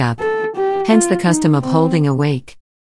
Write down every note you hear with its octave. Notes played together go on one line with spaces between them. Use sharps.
A4
G4
F4
D#4
C4